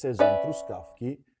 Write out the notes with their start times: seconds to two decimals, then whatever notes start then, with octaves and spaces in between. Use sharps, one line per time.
0.19 C#4 B4 D5 E5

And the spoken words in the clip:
sezon truskawki,